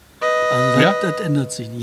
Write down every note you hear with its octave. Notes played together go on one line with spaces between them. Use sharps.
B4 D#5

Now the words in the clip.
Also das, Ja? das ändert sich nicht.